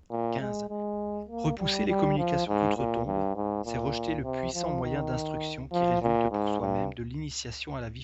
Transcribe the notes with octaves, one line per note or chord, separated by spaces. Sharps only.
A#2
G#3
G#3
A#3
G3
G3
F3
G#2
A#2
G2
G#2
A#2
C3
F3
D#3
F3
A#2
G#2
G2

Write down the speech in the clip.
15. Repousser les communications d'outre-tombe, c'est rejeter le puissant moyen d'instruction qui résulte pour soi-même de l'initiation à la vie